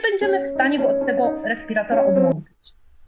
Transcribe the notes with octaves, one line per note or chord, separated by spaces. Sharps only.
C#4
D#4
C#4
C#4
D#4
C#4
C4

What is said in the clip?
będziemy w stanie go od tego respiratora odłączyć.